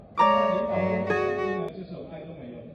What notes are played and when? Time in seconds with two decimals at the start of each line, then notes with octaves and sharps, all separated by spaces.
0.17 G#3 C#5 D5 A#5 D6
0.65 G2 F#3
1.10 F#4 G#4